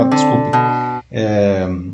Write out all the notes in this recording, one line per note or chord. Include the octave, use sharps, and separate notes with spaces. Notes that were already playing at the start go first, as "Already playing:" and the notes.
Already playing: C4
D3
B2